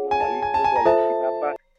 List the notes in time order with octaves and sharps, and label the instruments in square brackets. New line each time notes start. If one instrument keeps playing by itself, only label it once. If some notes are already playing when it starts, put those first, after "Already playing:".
Already playing: [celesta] F4 G#4 C#5 F#5
[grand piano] G#5
A5
G#5
A5
G#5
A#5
[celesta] F4 A4 C5 E5 [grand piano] A5